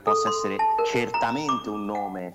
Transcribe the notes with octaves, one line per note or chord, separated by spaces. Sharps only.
A4
C6
A5
A#4
A#5
D6
F#5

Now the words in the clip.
possa essere certamente un nome